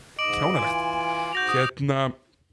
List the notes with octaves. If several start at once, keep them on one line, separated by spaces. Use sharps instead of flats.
G#2 D#5 D6 D7 F#7
E3 F4 G#5
G#2 F#4 G6 A#6 F7
D#6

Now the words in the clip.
kjánalegt. Hérna